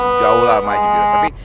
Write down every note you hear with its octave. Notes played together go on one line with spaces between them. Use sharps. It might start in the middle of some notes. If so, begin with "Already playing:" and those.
Already playing: B3
G#3